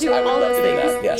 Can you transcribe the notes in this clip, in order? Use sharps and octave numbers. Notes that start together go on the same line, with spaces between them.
B3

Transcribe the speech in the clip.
to do I would all love those to do that, yes.